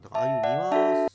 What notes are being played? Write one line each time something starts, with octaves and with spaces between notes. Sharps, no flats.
E5 A5
D5 F#5
D4 F#4 A4 E5 A5